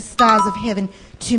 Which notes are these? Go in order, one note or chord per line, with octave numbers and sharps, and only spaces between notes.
D#6
E6
B5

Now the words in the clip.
stars of heaven, too